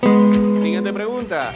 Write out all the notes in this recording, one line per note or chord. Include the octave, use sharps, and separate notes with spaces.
G#3 B3